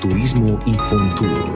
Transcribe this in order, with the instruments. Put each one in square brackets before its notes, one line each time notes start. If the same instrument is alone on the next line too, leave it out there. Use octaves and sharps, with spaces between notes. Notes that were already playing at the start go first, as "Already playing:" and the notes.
[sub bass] G1 [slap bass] C3 E3 G#3
[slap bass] B1 F2 [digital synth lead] D#6
[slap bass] A#1 F2 G3 [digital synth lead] G#4